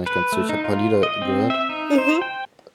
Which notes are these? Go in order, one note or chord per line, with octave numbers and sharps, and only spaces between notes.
B4
A3
D#4
F4
D#5
C4
E5
D#4
C5
G5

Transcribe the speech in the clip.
nicht ganz durch. Ich habe ein paar Lieder gehört. Mhm.